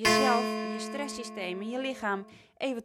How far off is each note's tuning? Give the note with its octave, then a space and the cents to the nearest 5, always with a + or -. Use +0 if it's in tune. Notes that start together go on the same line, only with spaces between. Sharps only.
A3 -30 F4 -5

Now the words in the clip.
jezelf, je stresssysteem en je lichaam even